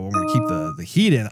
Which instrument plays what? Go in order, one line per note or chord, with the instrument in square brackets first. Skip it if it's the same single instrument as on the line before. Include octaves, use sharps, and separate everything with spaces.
[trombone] D#4 [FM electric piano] D#6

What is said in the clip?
we're going to keep the the heat in.